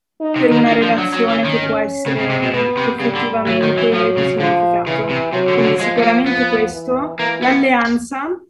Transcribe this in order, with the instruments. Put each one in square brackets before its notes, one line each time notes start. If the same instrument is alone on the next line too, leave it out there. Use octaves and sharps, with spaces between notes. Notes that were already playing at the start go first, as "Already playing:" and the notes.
[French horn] D#4
[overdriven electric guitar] C3
D#3
[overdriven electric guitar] D#3 [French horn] D4
[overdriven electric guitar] F3
F#3
[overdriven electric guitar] F#3 [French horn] C#4
[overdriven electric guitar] E3
D#3
[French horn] C#4
[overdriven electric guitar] C#3 [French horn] C4
[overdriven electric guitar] C#3
C3
B2
[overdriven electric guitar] B2 [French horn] B3
[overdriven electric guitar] C3
[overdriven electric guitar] C#3 [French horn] G3
[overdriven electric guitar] D3
[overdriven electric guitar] E3 [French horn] F#3
[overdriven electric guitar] D#3
E3
[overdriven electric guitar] F3 [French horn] F#3
[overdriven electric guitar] C#3
[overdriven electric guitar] D3 [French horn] F3
[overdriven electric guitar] C#3 [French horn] E3
[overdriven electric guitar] C3
[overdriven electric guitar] C3 [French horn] F#3
[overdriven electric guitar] D3
C#3
D3
[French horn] F3 [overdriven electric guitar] G#3
[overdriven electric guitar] A3
A#3
[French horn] F3 [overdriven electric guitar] B3
[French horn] E3
[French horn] E3 [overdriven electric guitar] A#3
[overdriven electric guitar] B3